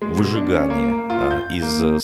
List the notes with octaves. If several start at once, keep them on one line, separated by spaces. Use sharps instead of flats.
G#3
B2
D4
C#4
A#3
A#3
F4
G6
A#3